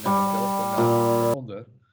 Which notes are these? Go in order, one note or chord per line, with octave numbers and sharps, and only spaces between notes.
G3
A#2